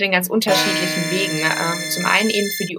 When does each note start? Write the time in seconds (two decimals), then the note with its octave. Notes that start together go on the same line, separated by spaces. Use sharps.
0.48 D#3 B3 A6 C7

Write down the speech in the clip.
in ganz unterschiedlichen Wegen. Ähm, zum einen eben für die